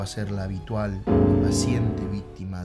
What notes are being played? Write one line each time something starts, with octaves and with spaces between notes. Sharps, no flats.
D2 G2 C3 F#3 G#3 A#3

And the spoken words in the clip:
a ser la habitual y paciente víctima